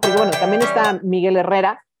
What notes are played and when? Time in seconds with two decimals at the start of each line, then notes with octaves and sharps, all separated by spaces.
0.03 E3 G3 G5
0.17 G5
0.32 E3 G3 G5
0.60 E3 G3 C#4
0.84 F#5